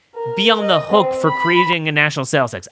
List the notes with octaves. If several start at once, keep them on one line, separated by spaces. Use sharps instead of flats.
A#4
D#5
C4
B5